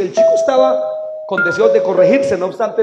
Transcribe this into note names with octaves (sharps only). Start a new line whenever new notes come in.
E5
D#5
F6
C#5
C#5